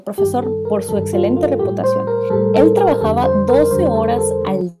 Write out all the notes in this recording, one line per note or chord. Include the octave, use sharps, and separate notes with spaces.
G2 D#3 G3 G4
A4
A#4
G2 D#3 G3 A4
F4
F4
A2 G3 G4
C5
A#4
A2 G3 A4
A4
A#4
F2 D3 G3 A4
C5
A#4
F2 D3 G3 C5
A4
A4
D3 G3